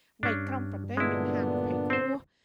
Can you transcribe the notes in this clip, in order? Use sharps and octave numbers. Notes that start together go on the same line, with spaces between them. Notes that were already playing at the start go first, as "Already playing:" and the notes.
G2 C#4 D4
A#2 D3 G#3 B3 D4 E4
C4 C5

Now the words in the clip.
នៃក្រុមប្រទេសមានហានិភ័យខ្ពស់